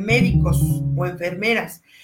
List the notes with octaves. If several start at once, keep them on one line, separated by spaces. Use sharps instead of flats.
C#3
F#3
C#2 D#3
C#3
D#3
C#3